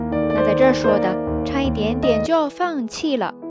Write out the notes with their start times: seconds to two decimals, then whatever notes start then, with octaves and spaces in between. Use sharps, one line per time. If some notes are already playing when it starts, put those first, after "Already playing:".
Already playing: D#2 A#3
0.12 D#3 D5
0.30 D5
0.38 C5
0.51 D#3
0.84 C5
0.88 A#3 D5
1.27 D#2
1.65 D#2
2.03 D#5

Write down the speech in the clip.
那在这儿说的。差一点点就要放弃了，